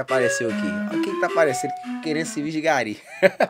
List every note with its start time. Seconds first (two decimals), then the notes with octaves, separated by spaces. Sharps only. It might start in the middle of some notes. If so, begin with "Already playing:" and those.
0.09 G4
0.21 C#5
0.49 G#3
0.91 E4
1.07 F4
1.28 G4
1.48 F#5
1.84 B3
2.24 A3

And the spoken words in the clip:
apareceu aqui. Olha o que, tá aparecendo, querendo servir de gari.